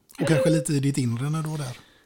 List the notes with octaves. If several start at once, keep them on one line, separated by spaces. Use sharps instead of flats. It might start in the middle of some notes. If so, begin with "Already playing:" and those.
C#4
C#5
E4
C5